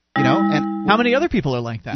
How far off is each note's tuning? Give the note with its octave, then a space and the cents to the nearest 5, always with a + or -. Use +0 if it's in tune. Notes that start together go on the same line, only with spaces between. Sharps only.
G3 +45 E4 -30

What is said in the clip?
You know, and How many other people are like that?